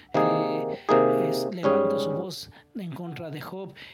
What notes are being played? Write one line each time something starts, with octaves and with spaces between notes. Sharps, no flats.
C3 D#3 A#3 D#4 G#4
C3 D#3 A#3 D#4 G#4
G#2 G3 C#4 G#4